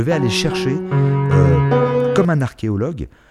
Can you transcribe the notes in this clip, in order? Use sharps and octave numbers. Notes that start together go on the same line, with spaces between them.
F#3
F#3
C#3
C#3
B3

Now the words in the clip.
vais aller chercher, euh, comme un archéologue,